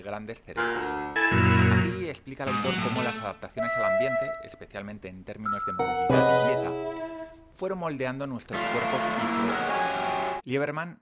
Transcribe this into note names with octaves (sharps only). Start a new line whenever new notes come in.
A#2
D2
E4 A4 G#5
F#2 A#2
G#2
F#3
A2
A3
E5
E6 F6
A#4 F#5
C3 G#4 B4 C#5 D#5 F#5
E4
A3 F4
A#3 E4
G#4 A#4 C#5 D#5 F#5
F#4 G4 C#5 G#5